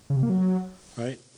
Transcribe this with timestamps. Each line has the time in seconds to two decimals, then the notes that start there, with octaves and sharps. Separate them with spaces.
0.10 C#3
0.16 C3
0.23 A#3
0.30 F#3